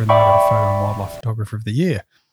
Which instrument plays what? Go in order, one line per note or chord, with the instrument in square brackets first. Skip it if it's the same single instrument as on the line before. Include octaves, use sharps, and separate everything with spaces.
[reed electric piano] D5 E5 G5 B5 C#6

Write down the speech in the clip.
And then I got a photo and wildlife photographer of the year.